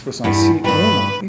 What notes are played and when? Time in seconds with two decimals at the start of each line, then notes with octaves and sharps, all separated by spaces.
0.24 E2 G2
0.64 G2 G3 B4